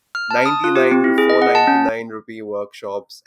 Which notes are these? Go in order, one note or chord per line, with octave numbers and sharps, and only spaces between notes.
F6
A5
D#6
F4
G4
C4
E4
G#4
D#5
F#5
A5
C#4